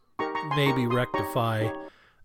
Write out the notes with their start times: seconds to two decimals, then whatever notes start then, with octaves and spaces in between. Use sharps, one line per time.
0.19 D#4 G4 A#4 A#5 C#6
0.35 A#5 C#6
0.51 G#5 C6
0.66 D#4 G4 A#4 A#5 C#6
0.90 C6 D#6
1.14 D#4 G4 C#5 A#5 C#6
1.61 D#4 G4 C#5